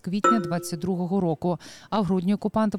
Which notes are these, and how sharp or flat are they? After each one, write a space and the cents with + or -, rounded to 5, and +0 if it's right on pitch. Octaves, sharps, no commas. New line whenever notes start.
F4 +0 C5 +0 E6 +0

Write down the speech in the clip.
квітня 22-го року. А в грудні окупанти